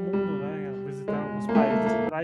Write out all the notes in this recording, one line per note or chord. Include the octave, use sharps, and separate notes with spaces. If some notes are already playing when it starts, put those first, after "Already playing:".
Already playing: G3
G3
G#3
A#3
A3
A#3
A#3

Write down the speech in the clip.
mundo, né? Visitando alguns países hum, para